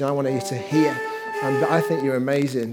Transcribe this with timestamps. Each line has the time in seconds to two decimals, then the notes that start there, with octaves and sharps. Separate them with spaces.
0.25 G3
0.72 A4 A5
1.34 G#4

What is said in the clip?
I want you to hear and I think you're amazing.